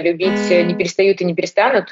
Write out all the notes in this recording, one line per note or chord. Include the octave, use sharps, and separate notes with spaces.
G#3 B3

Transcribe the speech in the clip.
любить не перестают и не перестанут.